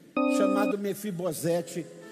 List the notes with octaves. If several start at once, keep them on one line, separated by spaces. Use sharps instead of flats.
C4 D4 D#6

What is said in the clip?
chamado Mefibosete